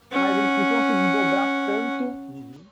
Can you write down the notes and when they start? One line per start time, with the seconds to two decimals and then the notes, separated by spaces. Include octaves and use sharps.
0.12 C#4 F#5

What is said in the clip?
mas eles precisam se desdobrar tanto uhum.